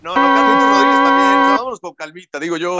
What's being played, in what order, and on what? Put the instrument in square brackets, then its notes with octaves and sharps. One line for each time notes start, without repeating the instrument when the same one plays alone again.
[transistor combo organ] C#4 B4 G5